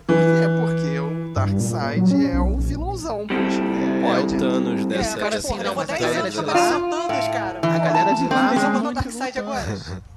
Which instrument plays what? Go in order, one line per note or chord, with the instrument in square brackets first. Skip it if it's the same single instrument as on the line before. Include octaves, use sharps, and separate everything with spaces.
[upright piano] E3
[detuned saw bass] G2
A#2
F#3
C#4
B1
A#1
[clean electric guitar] G3 C4 E4 A4
[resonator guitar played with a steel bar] F4
A2
E3
A5
C4
G#3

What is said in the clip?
Por quê? Porque o Darkseid é o vilãozão, poxa. Não É, É o pode. Thanos dessa. é, mas, assim, porra, não, levou mas a 10 galera anos de pra lá- aparecer o Thanos, cara. A Pô, galera de lá Eles iam botar o Darkseid entregou o agora.